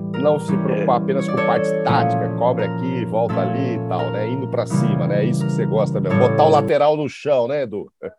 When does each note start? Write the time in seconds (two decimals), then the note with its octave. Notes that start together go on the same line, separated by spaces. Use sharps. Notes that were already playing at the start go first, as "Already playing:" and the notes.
Already playing: A2 E3 G3
0.14 A#4
0.48 E3 G3 C#4
1.19 C#5
1.28 D5
1.37 A4 C#5
1.88 A#2 F3 A3 C#4
2.59 A#4
3.29 A#2 A3 C#4 A4
3.99 A#4
4.70 C#3 E3 G3 A#3 C#4
5.40 A#4
6.10 A2 G3 A#3 C#4 A4 C#5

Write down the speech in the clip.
E não se preocupar é. apenas com parte tática, cobre aqui, volta ali e tal, né? Indo para cima, né? É isso que você gosta mesmo. Botar o lateral no chão, né, Edu?